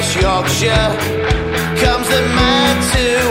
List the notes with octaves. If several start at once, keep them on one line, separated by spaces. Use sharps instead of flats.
C3 D#4
A4
F#3 B3 C#6